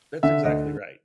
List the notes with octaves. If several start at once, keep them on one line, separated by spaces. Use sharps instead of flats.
D3 E5
D2 D#5